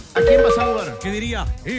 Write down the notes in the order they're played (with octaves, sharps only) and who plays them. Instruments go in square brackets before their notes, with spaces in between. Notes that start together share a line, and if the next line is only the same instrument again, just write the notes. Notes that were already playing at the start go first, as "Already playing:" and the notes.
[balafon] A#4
C#5
A#4
D6
F#5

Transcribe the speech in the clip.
¿A quién va a saludar? Que diría,